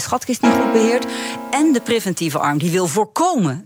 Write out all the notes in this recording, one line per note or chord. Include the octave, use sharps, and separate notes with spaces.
A#3 C4 C#4 E4 A#4 G#5